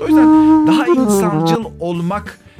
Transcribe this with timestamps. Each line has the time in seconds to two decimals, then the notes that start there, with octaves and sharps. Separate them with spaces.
0.08 D#4
0.86 F4
0.95 C4
1.05 G#3
1.14 G3
1.22 F3
1.31 D#3
1.40 E3